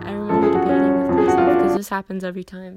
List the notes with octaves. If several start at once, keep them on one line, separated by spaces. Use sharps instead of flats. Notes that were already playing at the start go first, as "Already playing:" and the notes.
Already playing: G#2 F3
F#2 F3 A4
G#4
F#4
C#4
F2 F3
G#4
F#4
F4
D4